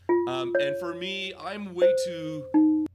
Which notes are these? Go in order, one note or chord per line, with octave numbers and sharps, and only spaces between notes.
F4
C#5
C5
D#4